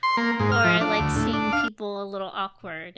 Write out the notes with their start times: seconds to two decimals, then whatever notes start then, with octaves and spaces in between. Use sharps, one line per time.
0.03 C6
0.17 A#3
0.40 G#2
0.52 F6
0.64 F3
0.81 D4
0.99 D2
1.16 A2
1.33 D4
1.53 F5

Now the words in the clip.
or I like seeing people a little awkward.